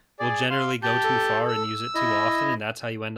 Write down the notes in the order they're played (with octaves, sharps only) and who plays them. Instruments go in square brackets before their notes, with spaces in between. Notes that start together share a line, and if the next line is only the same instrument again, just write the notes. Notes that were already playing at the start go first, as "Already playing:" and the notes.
[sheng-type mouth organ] G#4 D5
F5 C6
G4 A5 G6
[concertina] A4
[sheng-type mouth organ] E6
[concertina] E4 D#5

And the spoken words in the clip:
will generally go too far and use it too often, and that's how you end